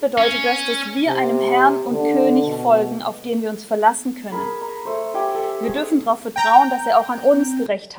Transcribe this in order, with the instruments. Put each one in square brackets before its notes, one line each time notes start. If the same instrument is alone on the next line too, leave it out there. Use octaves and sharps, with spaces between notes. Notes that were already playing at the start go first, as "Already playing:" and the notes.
[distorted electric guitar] C#4
[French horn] C3
D3
B2
[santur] G#4 A#4 B5
A#5 C#6
A3 C5
G4 E5 G5 G#5
A4
G#4 C#5
[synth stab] G5 A#5 G6
[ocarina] C4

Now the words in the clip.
bedeutet das, dass wir einem Herrn und König folgen, auf den wir uns verlassen können. Wir dürfen darauf vertrauen, dass er auch an uns gerecht